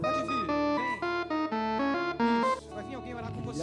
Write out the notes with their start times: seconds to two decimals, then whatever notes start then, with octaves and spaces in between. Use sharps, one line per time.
0.04 D#5
0.28 D#6
0.49 D4
0.77 B5
1.02 F4
1.30 D#4
1.52 A3
1.79 C#4
1.94 F4
2.20 A#3
2.43 C5